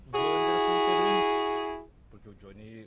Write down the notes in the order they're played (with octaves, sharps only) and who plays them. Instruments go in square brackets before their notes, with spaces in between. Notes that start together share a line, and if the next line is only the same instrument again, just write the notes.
[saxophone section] E4 F#4 G#4